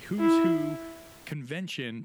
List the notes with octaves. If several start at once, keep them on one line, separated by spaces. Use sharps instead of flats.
E4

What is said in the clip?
who's who convention